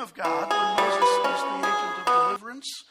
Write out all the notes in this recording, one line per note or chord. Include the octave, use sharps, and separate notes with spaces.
E3
G#4
G3
B4
C#4
G#4
B3